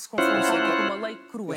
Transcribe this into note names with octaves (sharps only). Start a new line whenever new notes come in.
C#4 E4 F4 C5 F#5